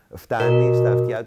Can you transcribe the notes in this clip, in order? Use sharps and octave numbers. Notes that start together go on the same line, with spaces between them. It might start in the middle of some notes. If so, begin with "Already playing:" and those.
B2 A#4